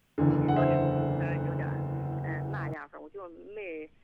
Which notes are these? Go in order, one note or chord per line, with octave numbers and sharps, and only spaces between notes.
F#1 E2 D3
F#5
C5 E5